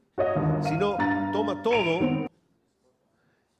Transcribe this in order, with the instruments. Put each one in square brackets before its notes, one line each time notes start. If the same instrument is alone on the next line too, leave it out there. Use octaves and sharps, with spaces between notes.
[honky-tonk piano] F#4 C#5 D#5
G1 D#2
F5 D#7
G2 A#5 A6
C#7 D7 F7
D#3 B3 C4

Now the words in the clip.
sino toma todo,